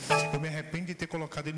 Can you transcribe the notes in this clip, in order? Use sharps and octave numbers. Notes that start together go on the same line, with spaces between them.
D#3 A4 D5 E5 G#5 D#7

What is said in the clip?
Eu me arrependo de ter colocado ele